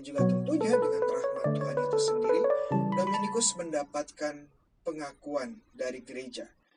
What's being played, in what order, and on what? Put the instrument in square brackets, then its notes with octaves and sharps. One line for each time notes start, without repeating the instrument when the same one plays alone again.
[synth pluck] B2 F#3 B3 C#5
A4
B4
A4
B4
C#5
C#5
D3 A3 D5
C#5
B4
A4
A4
A4
B4
C#5
D5
C#3 E3 G3 A5
B5
B5
A5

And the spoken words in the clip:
juga tentunya dengan rahmat Tuhan itu sendiri, Dominikus mendapatkan pengakuan dari gereja